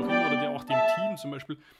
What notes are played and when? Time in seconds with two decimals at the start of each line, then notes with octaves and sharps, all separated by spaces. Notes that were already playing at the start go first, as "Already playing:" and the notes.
Already playing: G3 B3 D4
0.09 D5 G5
0.70 E5 A5